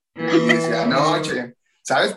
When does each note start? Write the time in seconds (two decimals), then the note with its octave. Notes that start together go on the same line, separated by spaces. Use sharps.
0.17 E3
0.86 D#3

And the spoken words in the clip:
Y decía, no, Chayanne, ¿sabes?